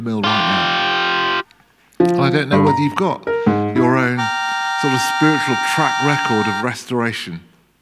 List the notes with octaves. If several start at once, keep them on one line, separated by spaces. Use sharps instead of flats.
F4 G4
F3
G2
A#5
A#4
G#2
E4
G5 A#5 D6 F6